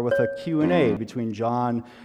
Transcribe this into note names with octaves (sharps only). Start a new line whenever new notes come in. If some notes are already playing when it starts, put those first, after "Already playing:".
C#5
F2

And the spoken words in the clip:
with a Q&A between John